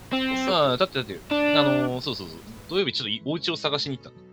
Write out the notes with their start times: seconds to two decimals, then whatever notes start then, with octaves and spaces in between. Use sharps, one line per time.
0.13 C4
1.31 D4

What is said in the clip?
引っ越す。ああ、あだってだって、あのーそうそうそう。土曜日ちょっといお家を探しに行ったの。